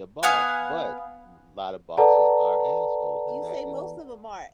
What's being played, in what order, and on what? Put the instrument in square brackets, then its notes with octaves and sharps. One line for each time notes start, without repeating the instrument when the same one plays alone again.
[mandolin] B3 F5 F#5 G#5
[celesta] A4 B4 D5 F#5 A5 A#5